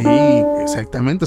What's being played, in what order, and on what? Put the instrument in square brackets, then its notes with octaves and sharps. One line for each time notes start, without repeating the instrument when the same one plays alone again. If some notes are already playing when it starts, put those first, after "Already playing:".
[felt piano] D4